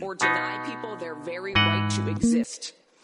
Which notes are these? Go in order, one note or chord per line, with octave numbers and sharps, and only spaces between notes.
B2 B3 D#4
G#2 E3 D#5 F#5
A#3